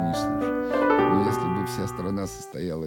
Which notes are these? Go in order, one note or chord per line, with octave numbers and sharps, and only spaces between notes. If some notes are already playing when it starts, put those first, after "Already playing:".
Already playing: A2
D4
B3
D4 C5
B4
A4
B2 G4
B2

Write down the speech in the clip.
не слушал. Но если бы вся страна состояла